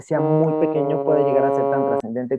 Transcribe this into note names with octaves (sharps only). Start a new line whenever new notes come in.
D#3
D#3
C#3
C#3